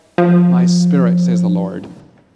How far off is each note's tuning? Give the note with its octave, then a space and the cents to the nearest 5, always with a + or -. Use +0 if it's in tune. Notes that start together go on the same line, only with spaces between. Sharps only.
F3 +20